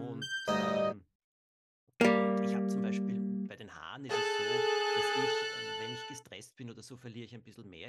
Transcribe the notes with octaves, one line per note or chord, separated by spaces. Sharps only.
G6
D2 G2 D#4 D#5
G3 A#3
G#4 A4 F#6